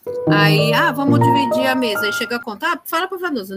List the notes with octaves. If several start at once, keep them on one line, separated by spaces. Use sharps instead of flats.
B4
D#3
D5
A#2
A#5
D#5
F6